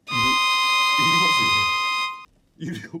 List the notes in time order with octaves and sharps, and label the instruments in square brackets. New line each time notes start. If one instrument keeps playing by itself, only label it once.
[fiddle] C6 D#6